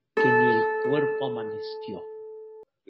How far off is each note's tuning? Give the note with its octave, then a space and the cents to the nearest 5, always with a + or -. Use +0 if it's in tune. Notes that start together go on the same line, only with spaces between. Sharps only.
A4 -15
A4 -15